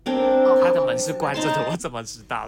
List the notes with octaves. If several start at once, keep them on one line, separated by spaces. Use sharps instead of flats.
C4 D4 A#4
D#4 A5 C6